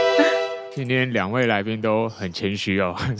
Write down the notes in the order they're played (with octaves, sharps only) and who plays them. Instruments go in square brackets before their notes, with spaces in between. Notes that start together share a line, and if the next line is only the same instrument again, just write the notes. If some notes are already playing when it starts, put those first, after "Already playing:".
Already playing: [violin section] G4 B4 E5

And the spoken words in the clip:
今天两位来宾都很谦虚哦，